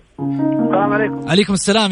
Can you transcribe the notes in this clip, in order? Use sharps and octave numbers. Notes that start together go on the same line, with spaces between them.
C#3
D#4
A#3
C#3